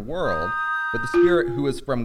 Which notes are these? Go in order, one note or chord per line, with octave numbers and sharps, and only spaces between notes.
A#5 D#6 G6
F4
G#5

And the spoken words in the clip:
world, but the Spirit who is from